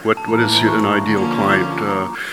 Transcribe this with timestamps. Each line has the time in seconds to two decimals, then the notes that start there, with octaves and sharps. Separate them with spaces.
0.17 A5
0.28 A2 E3 A#3 A#5
0.41 A5
0.54 A#5
0.68 C#6
1.08 D3 F3 A#3 C#4
1.48 D6
1.89 A#5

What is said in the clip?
What, what is an ideal client uh,